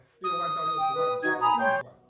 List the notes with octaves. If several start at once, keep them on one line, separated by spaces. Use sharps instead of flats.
D#6
G5
B4
D#4 F#4 G#6
G#5 A#5 B5 D#6
C#5 G5 C6 G6